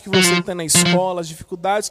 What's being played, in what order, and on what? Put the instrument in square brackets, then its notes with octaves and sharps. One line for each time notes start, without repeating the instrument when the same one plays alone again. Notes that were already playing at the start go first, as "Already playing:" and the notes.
[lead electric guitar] F#3
F3
F3
F3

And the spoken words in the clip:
que você tem na escola, as dificuldades